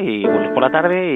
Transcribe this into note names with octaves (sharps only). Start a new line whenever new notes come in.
A3 D4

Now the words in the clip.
y vuelves por la tarde